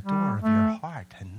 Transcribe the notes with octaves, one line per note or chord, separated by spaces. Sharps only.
G3
A3